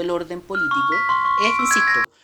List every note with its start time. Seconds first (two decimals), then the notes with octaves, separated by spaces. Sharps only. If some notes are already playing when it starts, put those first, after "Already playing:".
0.55 F6
0.71 C#6
0.92 B6
1.09 C6
1.25 C#6
1.45 D7
1.59 E6
1.71 G#6
1.87 A#6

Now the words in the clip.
el orden político, es, insisto,